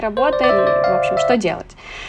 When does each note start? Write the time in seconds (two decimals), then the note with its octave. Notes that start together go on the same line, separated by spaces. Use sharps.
0.17 C5
0.33 D5
0.44 D5
0.49 E5
0.59 C5
0.67 D5
0.84 F5
1.17 E5